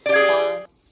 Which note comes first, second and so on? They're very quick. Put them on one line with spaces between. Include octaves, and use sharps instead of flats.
D5 G4 F5 G#4